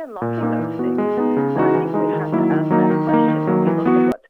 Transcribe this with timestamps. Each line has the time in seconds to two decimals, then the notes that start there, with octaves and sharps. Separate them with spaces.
0.22 A#2
0.41 A#3 D#4
0.59 E3
0.79 B3 F#4
0.98 G#3
1.17 B3 D#4
1.37 C#3
1.56 E3 G#3 D#4 F#4
1.75 E3
1.94 G#3 D#4
2.13 D#3
2.32 F#3 A#3 E4
2.52 D#3
2.70 F#3 A#3 D#4
2.90 D#3
3.09 A#3 D#4
3.28 D#3
3.47 F#3 A#3
3.67 E3
3.85 B3 F#4